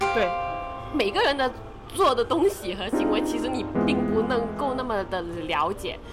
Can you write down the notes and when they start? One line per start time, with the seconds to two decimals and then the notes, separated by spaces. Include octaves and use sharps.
0.01 G4 C5 F5
2.93 C4 D4 D#4 F4 G4 G#4
3.74 E3 G#3 B3 C4 F4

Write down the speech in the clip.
对，每个人的做的东西和行为，其实你并不能够那么的了解。